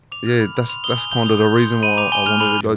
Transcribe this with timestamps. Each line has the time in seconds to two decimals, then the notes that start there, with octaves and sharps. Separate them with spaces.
0.12 D6 F7
0.27 F6
0.41 B5
0.55 B5
0.69 C6 F7
0.84 D#6 G7
0.97 G#5 F7
1.11 G6 G7
1.26 D#6 F7
1.40 G6
1.54 C6
1.69 C6
1.83 B5 D#7
1.97 D6 F7
2.12 G#5 G7
2.26 F6 F7
2.40 B5 F7